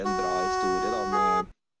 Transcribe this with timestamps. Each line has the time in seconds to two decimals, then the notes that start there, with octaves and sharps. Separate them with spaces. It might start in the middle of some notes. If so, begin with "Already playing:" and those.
0.05 F#4
1.12 G#4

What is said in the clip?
en bra historie da, med